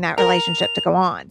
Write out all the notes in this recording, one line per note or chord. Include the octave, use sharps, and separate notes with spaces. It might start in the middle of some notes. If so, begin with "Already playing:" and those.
A#4 F7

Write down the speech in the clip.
that relationship to go on.